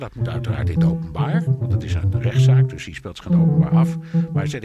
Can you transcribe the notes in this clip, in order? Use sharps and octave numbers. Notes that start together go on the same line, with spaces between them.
A#2
A#2
A2
F2
E3
D3
E3
C3
A#2
G2
A2
F2
G2
A#2
A#2
C3
F3
E3
D3
E3
E3
E3
D3